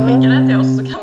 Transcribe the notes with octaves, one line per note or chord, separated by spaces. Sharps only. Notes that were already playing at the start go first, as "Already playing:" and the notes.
Already playing: C3